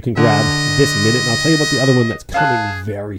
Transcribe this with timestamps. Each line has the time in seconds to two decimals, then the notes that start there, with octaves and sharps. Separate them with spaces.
0.17 D3 D#5
2.34 G#4 F5 A5 F#6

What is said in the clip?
can grab this minute, and I'll tell you about the other one that's coming very